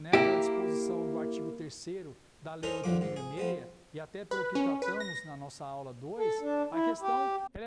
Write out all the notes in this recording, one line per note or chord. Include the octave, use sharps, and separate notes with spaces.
A#3 E4 G4
C#4 D#4 A4 A#4 C5
A#1 F2 D3 F3 D6
G#2
G#4
F3 B3 C4
B4
C#4
B4
A#6
A4
D4
E4
G4